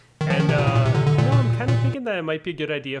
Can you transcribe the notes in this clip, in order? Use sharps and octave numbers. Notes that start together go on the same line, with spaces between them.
D#3
F3
D#3
C3
A#2
A2
A#2
C3
D3
D3
A#2
A#2
A#2